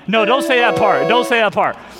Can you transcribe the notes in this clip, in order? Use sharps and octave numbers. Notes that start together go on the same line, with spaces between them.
E4 D5
B4 C#5 F#5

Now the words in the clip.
No, don't say that part. Don't say that part.